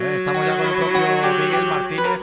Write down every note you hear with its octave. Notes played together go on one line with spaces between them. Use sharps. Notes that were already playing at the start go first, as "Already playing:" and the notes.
Already playing: F#3
F#4
E4
E4
F#4
G4
G4
B4
A#4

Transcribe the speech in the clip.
¿eh? Estamos ya con el propio Miguel Martínez.